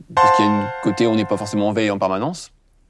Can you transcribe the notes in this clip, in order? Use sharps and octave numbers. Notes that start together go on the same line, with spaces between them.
C5 F5 F#5 A5 C6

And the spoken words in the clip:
parce qu'il y a une côté où on n'est pas forcément en veille en permanence,